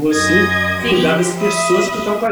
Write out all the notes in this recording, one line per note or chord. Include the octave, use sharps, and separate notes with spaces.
F#2 D#5 D#6 G#6
F3 G4
E5 B5 D#6